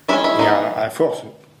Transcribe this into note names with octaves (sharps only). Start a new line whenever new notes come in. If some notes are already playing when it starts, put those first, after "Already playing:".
D#3 G#3 C#4 E4
E4
E3 B3 D#4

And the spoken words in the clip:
Et à, force,